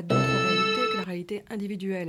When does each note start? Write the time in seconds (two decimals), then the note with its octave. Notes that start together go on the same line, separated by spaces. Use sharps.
0.11 C2 A4 E6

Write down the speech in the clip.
d'autres réalités que la réalité individuelle.